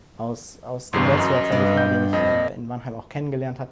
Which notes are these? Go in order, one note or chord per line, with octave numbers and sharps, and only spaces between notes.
G1 E2 G2 C6
F#2 D#5
G2 B3 D5
G6
F2 D#5